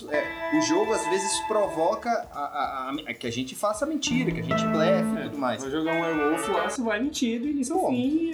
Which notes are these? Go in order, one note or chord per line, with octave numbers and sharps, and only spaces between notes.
E4 A5
E3 D4
A3 E5
D#4
D4
D4
C#3
A4
G#3